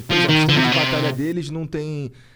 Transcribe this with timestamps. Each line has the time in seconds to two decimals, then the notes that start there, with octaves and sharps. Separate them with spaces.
0.10 F3
0.28 D#3
0.49 D3
0.56 C3
0.64 B2
0.72 C3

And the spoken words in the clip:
Por exemplo, o sistema de batalha deles não tem.